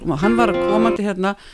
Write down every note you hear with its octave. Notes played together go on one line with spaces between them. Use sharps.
F4
F3
C4
D6
G3